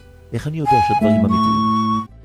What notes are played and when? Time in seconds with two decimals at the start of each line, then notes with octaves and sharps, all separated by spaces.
0.66 G#5
1.01 A2 E5
1.30 C#6